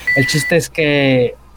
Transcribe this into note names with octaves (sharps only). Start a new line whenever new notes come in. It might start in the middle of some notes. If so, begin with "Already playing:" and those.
B6